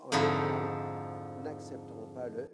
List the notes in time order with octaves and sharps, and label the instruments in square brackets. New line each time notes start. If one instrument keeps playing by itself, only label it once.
[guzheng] F2 G#2 D3 F3 D#4 E4